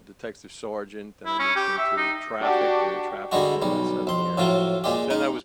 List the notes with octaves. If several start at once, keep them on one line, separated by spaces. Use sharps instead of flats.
E4
C#4
G4
E5
D#4
D4 F#4 G4
D3 G3 G#3 F#4
B1 G3
F2 C6
A2 F3 F#3 F4
A#2 G#3 G4
D#4